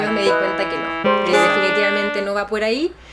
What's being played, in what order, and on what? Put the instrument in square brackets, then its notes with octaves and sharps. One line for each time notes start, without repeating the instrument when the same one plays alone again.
[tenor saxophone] E3
[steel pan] B4 D#5
[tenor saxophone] G3 [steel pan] G#3 C5
[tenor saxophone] D4 [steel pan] G#4